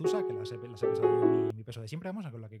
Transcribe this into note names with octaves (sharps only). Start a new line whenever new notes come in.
F#4 G#4
G4 A4
F#4 G#4
E4 F#4